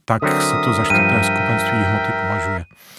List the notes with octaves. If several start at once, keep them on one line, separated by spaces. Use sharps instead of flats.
D3 F#3 C4 A#4 E5 D#6
G2 F3 G5 D#7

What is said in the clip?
tak se to za čtvrté skupenství hmoty považuje.